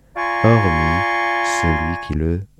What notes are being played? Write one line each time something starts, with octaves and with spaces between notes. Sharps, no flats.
F4 D5 G#5 A#5 C6 C#6